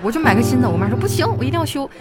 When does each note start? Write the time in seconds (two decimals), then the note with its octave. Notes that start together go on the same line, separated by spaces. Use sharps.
0.24 G2 A#2 G4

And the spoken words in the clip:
我就买个新的。我妈说不行，我一定要修。